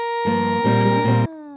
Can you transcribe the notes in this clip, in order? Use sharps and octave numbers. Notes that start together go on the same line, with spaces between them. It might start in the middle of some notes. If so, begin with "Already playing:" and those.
Already playing: A#4
G2 F3 A#3
A#2 G3 C4
A#2 G3 C4